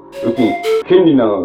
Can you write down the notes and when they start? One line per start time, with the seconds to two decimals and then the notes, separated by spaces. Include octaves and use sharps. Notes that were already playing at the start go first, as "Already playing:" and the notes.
0.13 C#5
0.36 F5
0.63 A4